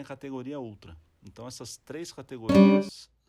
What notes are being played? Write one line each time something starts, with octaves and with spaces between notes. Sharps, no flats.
G3 C#4 D4